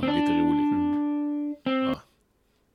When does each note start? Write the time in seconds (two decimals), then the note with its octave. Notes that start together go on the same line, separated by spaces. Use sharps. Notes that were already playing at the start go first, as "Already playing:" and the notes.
0.03 C4
0.07 D4
1.66 C4